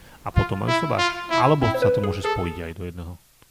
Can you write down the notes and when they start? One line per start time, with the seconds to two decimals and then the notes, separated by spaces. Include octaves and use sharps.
0.35 F4
0.67 E4
0.98 F4
1.30 E4
1.61 C4 E4
1.74 C5
1.82 B4
2.03 G#4
2.24 G#4 A4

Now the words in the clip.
a potom majú sobáš. Alebo sa to môže spojiť aj do jedného.